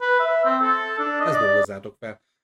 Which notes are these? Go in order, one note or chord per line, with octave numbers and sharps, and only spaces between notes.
B4
E5
C4
A4
D4
D#5
D5